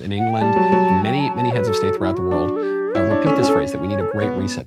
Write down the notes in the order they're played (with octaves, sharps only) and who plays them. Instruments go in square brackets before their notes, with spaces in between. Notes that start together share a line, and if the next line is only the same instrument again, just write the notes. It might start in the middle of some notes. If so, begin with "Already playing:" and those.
[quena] F#5
G5
[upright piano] G3 [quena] A5
[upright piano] F#3
F#3
[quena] G5
A5
A5
B4
A4
E4
F#4
[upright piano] D4
[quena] A4
G4
[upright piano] E4 [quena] C#5
[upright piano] D4
[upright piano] C#4 [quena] A4
[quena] F#4
[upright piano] C#4 [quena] A4
[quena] C#5
A4
C#5
[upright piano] B3
B3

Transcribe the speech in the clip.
in England, and many, many heads of state throughout the world uh, repeat this phrase that we need a great reset,